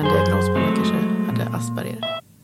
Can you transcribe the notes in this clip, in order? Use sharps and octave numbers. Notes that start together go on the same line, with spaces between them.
F#2 G#4 C5
F#3 G#3 A3 C4
A#2
E5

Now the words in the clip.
en diagnos men han kanske hade Asperger.